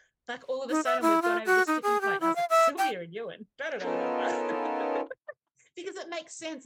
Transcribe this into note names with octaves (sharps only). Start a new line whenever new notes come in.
D#4
E5
E4
F4
F#4
D#4
G#4
G4
E4
F5
E5
G5
B3 C#4 D#4 F4 A4 A#4